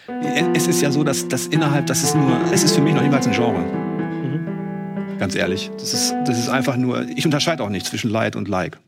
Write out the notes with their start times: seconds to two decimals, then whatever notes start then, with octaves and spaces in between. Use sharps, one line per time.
0.08 B3
0.24 B3
0.41 F3
0.58 F3
1.55 E3
2.03 D3
2.15 E3
2.28 E3
2.40 F3
2.52 G3
2.68 A3
2.85 B3
3.01 B3
3.13 C4
3.25 B3
3.38 A3
3.50 G3
3.74 E3
3.99 E3
4.47 G3
4.96 G3
5.45 A3
5.94 B3
6.10 B3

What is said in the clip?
Äh, es ist ja so, dass das innerhalb, das ist nur, es ist für mich noch niemals ein Genre. Mhm. Ganz ehrlich. Das ist, das ist einfach nur, ich unterscheide auch nicht zwischen Leid und Like.